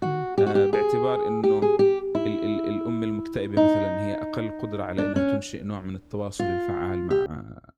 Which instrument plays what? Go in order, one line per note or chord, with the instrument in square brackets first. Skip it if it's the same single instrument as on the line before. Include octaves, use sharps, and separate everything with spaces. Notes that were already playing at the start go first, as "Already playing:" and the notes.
[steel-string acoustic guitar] F#4
G4
F#4
G4
G#4
G4
G#4
G4
E4
D#4
D4
C#4
F4
G4